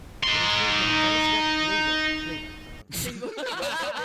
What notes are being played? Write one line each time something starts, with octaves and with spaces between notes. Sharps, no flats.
D#4 C6